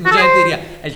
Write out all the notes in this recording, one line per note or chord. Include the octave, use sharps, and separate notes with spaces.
F#4
A4
G#4
C5